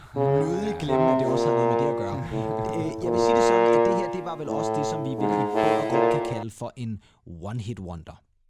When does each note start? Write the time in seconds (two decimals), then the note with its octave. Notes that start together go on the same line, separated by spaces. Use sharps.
0.16 C#3
0.89 C3
1.24 A#2
2.32 A2
3.03 A#2
4.46 A2
5.18 G#2
5.54 A2
5.90 A#2